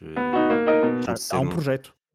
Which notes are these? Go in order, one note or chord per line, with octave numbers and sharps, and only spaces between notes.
B3
D#4 F#4
A#3
D#4 A#4 D#5
B2